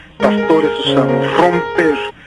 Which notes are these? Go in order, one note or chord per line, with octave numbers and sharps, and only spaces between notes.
G#3 A#4
A#4
G#4
A#4
C#3 C5
C5
A#4
G#4
A#4
G#4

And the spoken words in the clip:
pastores usamos, romper.